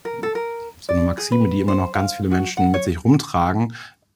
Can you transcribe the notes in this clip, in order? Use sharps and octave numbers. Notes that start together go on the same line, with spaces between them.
A#4
A4
A#4
D5
G#4
B4
C5
F5
F#4
F#5
C#5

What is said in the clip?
so eine Maxime, die immer noch ganz viele Menschen mit sich rumtragen